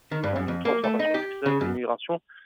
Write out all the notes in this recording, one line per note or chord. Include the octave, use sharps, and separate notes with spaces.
D#3
G2
F#2
F2
A#3
A3
D#4
G4
C#3
F#2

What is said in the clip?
quand même une transformation du visage de l'immigration